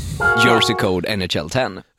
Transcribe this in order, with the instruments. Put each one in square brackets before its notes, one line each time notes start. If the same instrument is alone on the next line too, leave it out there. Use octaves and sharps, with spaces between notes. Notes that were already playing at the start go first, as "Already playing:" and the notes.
[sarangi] F#4 [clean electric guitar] G#4 A#4 F5